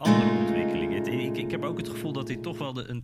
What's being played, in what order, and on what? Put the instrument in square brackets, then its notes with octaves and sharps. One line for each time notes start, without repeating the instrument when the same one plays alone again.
[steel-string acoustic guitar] A#2 C#3 G#3 A3 D#4 F4